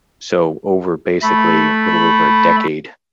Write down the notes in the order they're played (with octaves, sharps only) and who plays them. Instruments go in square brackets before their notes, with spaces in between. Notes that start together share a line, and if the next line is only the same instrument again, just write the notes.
[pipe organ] A3 B5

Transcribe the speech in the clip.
So over basically a little over a decade